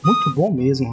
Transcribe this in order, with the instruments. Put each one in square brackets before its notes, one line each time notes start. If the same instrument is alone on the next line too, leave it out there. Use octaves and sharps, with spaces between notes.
[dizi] D#6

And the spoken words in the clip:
Muito bom mesmo.